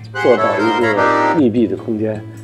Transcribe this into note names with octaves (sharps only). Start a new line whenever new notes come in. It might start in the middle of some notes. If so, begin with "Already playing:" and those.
G4 G#4 C5 F#5 C6 F#6
E4 A4 C#5
G#2 F3 A#4 C5 C6 G6
C#5 F5 A#5 B5
F3 A#3 C4 D4 D#4 G4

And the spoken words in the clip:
做到一个密闭的空间，